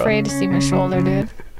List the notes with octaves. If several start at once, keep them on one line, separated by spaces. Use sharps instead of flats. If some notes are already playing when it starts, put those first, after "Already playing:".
C#3
C#4
C#3
F#3
C#3